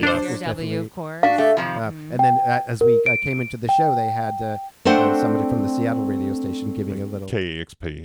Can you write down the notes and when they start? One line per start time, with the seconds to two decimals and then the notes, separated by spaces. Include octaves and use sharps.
0.03 D4 C5
1.23 D4 F#4 F5
1.38 A3 G4
1.57 F2 C3 F3
2.19 G5
2.81 A#4
3.06 D7
3.69 G5
4.85 A3 C4 D4 C5 F#5 G5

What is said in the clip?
Yes. was CRW, definitely- of course. Mhm. Uh, and then uh, as we uh, came into the show, they had uh, somebody from the Seattle radio station giving a little KEXP.